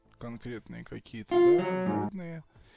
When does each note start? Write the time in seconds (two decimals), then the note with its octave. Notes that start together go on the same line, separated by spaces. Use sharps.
1.31 F4
1.59 F#3
1.86 G#2